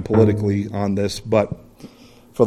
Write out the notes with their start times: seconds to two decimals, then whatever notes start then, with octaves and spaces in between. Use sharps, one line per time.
0.14 G#2 A3 A4 A#4